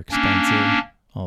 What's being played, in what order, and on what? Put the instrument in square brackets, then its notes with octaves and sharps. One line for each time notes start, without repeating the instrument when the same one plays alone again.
[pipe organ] A#3 C#4 D4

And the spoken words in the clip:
expensive, all